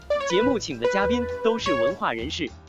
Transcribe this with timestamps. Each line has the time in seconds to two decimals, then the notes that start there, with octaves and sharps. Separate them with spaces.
0.10 D5
0.20 C#5
0.30 B4
0.84 B4
1.66 C#5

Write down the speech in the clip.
节目请的嘉宾都是文化人士，